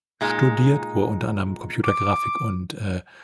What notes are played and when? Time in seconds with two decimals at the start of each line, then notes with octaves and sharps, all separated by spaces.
0.21 A#2 G#3 D#4
1.84 D6